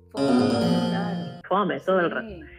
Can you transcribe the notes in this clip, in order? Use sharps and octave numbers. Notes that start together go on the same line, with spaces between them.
C#3
B2
G#2
A#2
F3